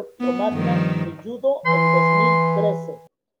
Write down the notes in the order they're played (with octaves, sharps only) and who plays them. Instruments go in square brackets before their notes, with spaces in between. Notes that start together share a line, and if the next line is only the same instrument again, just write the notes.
[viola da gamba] B3
G2 D#3 F3
[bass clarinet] E3 [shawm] C6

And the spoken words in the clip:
Romagna de judo en 2013.